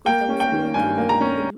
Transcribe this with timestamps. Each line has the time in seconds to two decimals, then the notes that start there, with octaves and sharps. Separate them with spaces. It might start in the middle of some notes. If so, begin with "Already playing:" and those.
0.06 A#3 G5
0.29 C#4
0.40 G5
0.52 D#3
0.74 G2 G#5
0.98 A#3
1.09 A#5
1.21 C#4